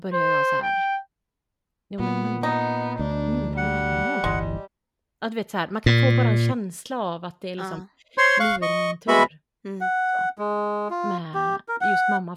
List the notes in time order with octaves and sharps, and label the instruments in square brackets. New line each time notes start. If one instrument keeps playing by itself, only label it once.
[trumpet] C5
G5
[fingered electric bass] A#2 [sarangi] B3
[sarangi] B3 [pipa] D#4
[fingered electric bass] D2 [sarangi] D4
[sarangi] G3 [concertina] F#5
[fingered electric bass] D1 G1 E3 [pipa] G#3
[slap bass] A#2
[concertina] C5 C#5 C6
F5 C#6 F#6
D#5 C#6
G#3 B3 F#4 E5 B5
[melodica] F#5
G#3
F4
G4
A#4
F#5